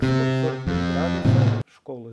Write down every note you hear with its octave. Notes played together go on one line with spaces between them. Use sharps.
C3
F2
A2 C3 F#3